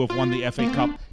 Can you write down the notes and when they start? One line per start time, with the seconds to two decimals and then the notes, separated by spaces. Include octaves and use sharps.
0.10 F4
0.59 A#3
0.68 C4
0.77 D4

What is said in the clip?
have won the FA Cup